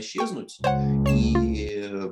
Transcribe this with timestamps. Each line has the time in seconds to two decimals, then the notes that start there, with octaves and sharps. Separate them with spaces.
0.18 G5 C#6
0.64 C#2 C5 C#5 F#5
1.06 C#5 C7 E7
1.35 F4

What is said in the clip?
исчезнуть, и